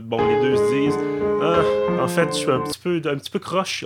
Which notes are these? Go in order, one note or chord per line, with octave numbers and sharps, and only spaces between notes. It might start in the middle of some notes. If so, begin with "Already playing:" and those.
D3 G#4
G#3
D3
G#3
G#3 C5
F3
D3
D3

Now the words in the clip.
Bon, les deux se disent ah, en fait, je suis un petit peu, un petit peu croche.